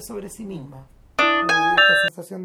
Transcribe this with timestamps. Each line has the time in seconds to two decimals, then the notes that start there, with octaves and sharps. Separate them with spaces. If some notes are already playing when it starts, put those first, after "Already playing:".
1.19 D4 E4 D#6
1.49 G#5
1.77 D5 E6 G6 A6 F7